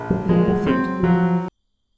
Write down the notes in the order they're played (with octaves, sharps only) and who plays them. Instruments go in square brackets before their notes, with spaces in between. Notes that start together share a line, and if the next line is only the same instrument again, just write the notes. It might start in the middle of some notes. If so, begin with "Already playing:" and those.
Already playing: [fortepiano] A#1
[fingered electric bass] F#3
[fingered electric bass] F3 [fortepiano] G#3
[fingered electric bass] F#3
[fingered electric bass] F#3 [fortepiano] C4
[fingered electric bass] F3 [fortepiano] F#3